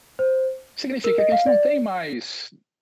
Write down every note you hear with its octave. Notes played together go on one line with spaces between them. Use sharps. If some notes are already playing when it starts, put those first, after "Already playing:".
C5
A#4
D#5
F5
D5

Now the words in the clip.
significa que a gente não tem mais